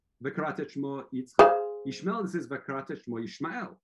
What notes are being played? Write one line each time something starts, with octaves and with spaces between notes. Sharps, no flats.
G#4 C5 F5